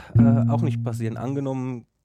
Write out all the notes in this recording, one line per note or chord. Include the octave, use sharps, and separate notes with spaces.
A#2 A#3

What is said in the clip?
äh, auch nicht passieren. Angenommen,